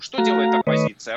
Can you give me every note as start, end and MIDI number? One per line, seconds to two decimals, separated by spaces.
0.18 0.61 57
0.18 0.61 66
0.18 0.61 77
0.18 0.61 82
0.67 0.87 51
0.67 0.87 57
0.67 0.87 71
0.67 0.87 73
0.67 0.87 75